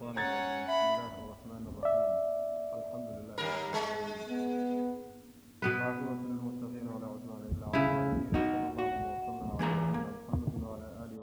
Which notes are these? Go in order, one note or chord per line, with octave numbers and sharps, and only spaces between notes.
C#4 C#5 F#5 A#5 G#6 A6
E5 B5
D5 E5
D#2 A#4
G#3
B3
B2 B3 B4
C#3 E4
D#4 F#4
F#4
E3 A#3 G#4 A#5
A#3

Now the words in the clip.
الشيطان الرجيم بسم الله الرحمن الرحيم الحمد لله رب العالمين العاقبة للمتقين ولا عدوان إلا على الظالمين وصلى الله وسلم على نبينا محمد وعلى آله